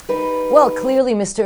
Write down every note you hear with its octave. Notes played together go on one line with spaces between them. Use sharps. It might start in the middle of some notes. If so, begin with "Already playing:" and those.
G3 D#4 B4